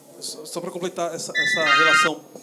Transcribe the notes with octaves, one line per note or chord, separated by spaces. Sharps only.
A6 B6
D#6 F6 G6 A#6 C7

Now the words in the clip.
só para completar essa, essa relação